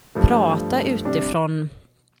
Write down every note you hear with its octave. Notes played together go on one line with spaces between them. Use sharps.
G2 F3 A3
C3 G3 D4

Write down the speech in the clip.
prata utifrån